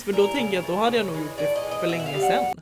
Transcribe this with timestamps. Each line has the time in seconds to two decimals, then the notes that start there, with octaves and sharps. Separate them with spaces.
0.12 E3 G3 A#4
0.37 C#3
0.63 E3 A3
0.88 C#3
1.14 E3 G#3
1.38 A2 D5
1.56 D#5
1.63 E3 G#3
1.71 D#5
1.89 B2 E5
1.99 F#5
2.06 F5
2.14 G3
2.22 F#5